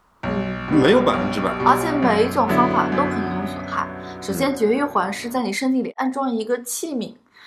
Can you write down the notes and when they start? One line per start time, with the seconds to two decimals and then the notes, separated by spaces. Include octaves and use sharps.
0.23 B1
0.68 B2 G3
1.13 B1
1.59 B2 G3
2.02 F#2
2.48 D3 F#3 B3 E4
2.92 F#2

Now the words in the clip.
嗯没有百分之百。而且每一种方法都可能有损害。首先，嗯绝育环是在你身体里安装一个器皿，